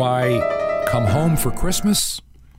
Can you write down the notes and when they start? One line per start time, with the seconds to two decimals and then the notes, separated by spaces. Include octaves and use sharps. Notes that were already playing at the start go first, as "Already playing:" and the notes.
Already playing: A2 E3 G3 D#5
0.22 D5
0.32 D#5
0.41 E5
0.50 D5
0.60 D#5
0.69 E5
0.82 D#5
0.88 E5
1.07 A2 F3 A#3 F5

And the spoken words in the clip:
I come home for Christmas